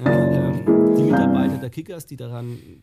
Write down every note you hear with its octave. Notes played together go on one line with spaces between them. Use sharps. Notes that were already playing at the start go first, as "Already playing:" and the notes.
F#1 D#2 C#3 F4 D5 A6
E3 G#3 A#3 E4 G#4
E2 G2 C3 F5 G6